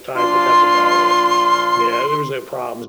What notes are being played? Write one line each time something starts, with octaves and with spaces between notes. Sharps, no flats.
A#1 D4 F4 C6